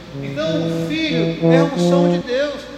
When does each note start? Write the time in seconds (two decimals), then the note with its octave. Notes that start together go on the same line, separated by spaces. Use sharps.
0.12 C#3
0.45 E3
1.10 E3
1.42 E3
1.75 F3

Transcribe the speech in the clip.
Então o filho é a unção de Deus.